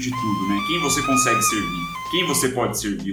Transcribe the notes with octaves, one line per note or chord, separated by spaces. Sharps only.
C6
D6
D#6
D6
C6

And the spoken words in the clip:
de tudo, né? Quem você consegue servir? Quem você pode servir?